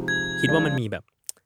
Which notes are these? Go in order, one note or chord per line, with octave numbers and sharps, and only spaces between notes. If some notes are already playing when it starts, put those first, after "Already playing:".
Already playing: C3 F3 G#3 D#4
G#6
F3 G#3 D4 F4